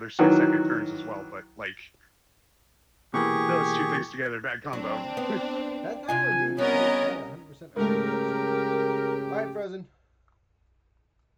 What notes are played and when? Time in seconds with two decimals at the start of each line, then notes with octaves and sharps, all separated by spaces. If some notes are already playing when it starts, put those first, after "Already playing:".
0.19 D#3 E3 F#3 F#4
3.14 B2 E3 A#3 G4 G#4 C#6
4.73 F#3 C4 D4
5.17 B3
6.09 C3 D4 F4 G#5
6.58 G3 B3 C#4 A#4 C#5 D#5
7.76 G#2 C#3 A3 G4 A#4